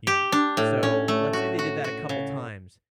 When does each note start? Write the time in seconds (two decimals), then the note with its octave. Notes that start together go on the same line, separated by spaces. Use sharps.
0.07 G4
0.32 D4
0.57 A2
0.83 C#4
1.08 A3
1.33 F#4
1.59 F#4
1.84 F#4
2.09 C#3